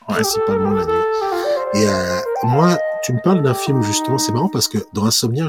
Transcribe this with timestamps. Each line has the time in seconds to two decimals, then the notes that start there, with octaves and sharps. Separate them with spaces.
0.15 A4
0.24 G4
0.32 A4
0.51 A#4
0.57 A4
0.65 G4
0.71 A4
0.86 A4
1.21 G4
1.32 F4
1.44 D5
1.56 C5
2.26 A#4
2.35 G5
2.44 A5
2.53 F5
2.61 D#5
3.27 G4
3.32 A4
3.49 G4
3.67 D#4